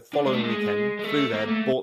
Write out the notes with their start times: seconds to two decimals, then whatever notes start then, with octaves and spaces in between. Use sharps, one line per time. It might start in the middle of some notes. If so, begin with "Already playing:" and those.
0.13 D3
0.26 G#3
0.33 A3
0.44 G#3
0.99 G#3
1.04 A3
1.33 A#3
1.48 A3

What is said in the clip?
following weekend, flew there, bought